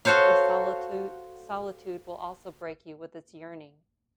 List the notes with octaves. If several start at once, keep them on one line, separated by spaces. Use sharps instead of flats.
F#4 A4 C5 C#5 F5